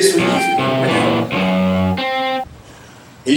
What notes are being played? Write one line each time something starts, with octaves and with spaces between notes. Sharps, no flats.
B1
G5
C3
A#2 E3
C#2 F#2
C4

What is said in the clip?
судить, говорю, понятно. И